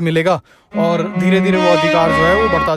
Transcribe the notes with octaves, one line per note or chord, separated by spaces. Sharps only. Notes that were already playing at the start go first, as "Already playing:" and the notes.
G#3
F#3
D#4
D2 C#4